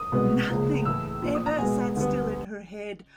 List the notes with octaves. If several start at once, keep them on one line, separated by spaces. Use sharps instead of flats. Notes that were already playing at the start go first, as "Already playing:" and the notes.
Already playing: D#6
C2 B2 G#3 B3
C#2 C#3 F3 A#3
A2 E3 A3 E6
A#2 F3 A#3
D#6
A#5
B2 G#3 B3 G#5
D2 D3 G3 B3